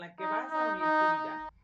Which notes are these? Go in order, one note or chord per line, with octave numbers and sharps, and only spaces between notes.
D#4
D#4
D#4